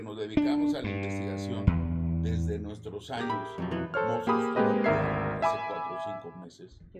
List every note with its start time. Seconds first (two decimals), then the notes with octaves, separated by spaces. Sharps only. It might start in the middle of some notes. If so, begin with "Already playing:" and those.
0.37 D4
0.84 G2
1.67 E2
3.17 G4 G#4 A#4
3.30 E5 B5
3.58 F2 B2 F3 F#3
3.71 B2 E3 B3
3.94 A4 C5 C#5 F6
4.27 A#3 G4 G#4 B5 D#6
4.56 G#3 A#3 C4 G4 B4 D#5
4.84 G#1 D2 A#4 E5 G#6 C7
5.42 E5 G#5 B5 D6